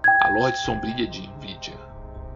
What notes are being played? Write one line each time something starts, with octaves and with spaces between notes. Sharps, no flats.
G5 G#6